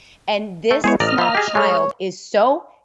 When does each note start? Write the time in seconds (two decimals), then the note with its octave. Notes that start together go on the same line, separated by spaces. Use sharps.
0.71 A3
0.84 G#3 B3 E4 G#4 C5 C#5
1.00 A1 D5 D#5 A#5 F6
1.18 F3 E5
1.35 G4 G#4
1.55 G#3 A3 C#5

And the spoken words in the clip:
And this small child is so